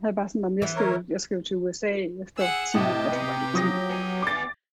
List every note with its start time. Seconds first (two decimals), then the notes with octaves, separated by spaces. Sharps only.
0.62 E3 B3
0.76 A#4 C#5
2.37 G#4 F#5 E6
2.75 A2 C3 G4 D#5 A5
3.12 C3 B3
3.54 F3 F#3 D#6 A#6
3.90 B3 G#5
4.22 D6 A6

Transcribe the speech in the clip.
havde bare sådan, om jeg skal, jo, jeg skal jo til USA efter 10. og så var det 10. klasse.